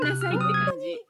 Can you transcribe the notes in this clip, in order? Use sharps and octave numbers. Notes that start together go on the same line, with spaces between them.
C3 F#6
F6
F#3
C4 D#6
G#6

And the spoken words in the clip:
んなさいって感じ。